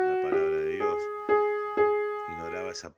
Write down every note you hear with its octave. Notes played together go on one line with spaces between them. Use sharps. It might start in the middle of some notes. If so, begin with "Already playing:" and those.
Already playing: F#4
G4
G#4
G#4
G#4